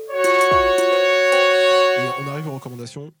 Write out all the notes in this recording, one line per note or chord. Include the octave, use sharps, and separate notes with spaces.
F#4 C#5